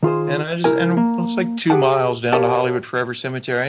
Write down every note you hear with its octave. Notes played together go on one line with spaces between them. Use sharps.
D#3 F4 G#4 C5
C#2 C#3 E4 A#4 G#5
A#3
G4 G#4 F#5 G5 A5
G4 A#4 C#5 F5 G5 A5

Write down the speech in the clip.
And I just and it's like two miles down to Hollywood Forever Cemetery.